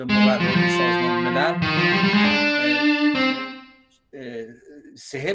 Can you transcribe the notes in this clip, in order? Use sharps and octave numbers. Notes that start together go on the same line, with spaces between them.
G#3
F3
G3
F3
D#3
F3
G3
G3
G#3
D4
C4